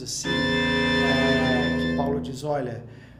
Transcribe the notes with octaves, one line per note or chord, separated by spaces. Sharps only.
E2 C#3 C5 A6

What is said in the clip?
assim, é, que Paulo diz, olha,